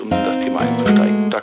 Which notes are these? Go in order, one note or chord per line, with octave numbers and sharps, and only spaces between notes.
C4 D#4 F5
A#2 E3 A#3 B3
G#3 A3 F#4